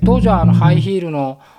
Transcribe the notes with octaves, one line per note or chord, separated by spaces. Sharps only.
A#1 F#3
F#3
A#2 F3
D#3